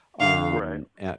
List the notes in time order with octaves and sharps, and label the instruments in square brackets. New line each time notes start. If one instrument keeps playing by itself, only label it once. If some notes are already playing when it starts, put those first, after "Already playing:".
[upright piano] D3 [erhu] F5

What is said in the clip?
um, right.